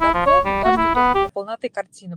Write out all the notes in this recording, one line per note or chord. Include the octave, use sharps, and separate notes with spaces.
E4
F3
C#5
G3
F#4
E4
B3
G4